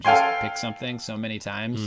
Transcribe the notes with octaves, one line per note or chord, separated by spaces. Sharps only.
A4 F5 G5 G#5 C6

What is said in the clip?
just pick something so many times.